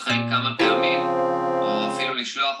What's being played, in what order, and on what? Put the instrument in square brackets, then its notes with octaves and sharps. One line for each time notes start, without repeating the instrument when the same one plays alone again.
[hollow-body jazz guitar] A#2 [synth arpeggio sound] D5
[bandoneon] C#3 C4 [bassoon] F3 [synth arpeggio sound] E4 G4 A4 [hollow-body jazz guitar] A#5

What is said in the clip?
חיים כמה פעמים, או אפילו לשלוח